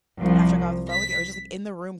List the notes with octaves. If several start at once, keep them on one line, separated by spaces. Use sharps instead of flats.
C2 F3
B6